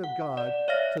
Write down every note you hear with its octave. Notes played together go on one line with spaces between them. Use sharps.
F#5
D5
C#5 E5 F5 F6 A#6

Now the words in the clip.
of God to